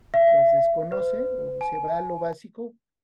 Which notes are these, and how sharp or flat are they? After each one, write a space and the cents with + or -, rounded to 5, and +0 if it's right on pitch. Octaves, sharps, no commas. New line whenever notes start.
E5 +35
C5 -45
G#5 +35